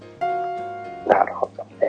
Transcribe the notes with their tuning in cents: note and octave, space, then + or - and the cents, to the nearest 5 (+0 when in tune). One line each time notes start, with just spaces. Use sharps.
F#4 +0 F5 +0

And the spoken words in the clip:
なるほど、ね。